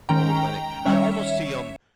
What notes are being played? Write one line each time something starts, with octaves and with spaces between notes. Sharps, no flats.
D#3 G#3 C#4 G5 A#5
D#3 G3 C#4 C#5 E5